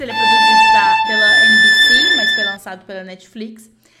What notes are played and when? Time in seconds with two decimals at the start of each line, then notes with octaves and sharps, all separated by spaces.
0.14 A5
1.12 A6